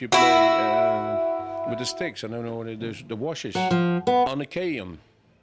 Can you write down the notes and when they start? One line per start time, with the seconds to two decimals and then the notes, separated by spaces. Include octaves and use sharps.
0.12 E4 F#4
3.55 F#3
3.71 F3
4.07 B3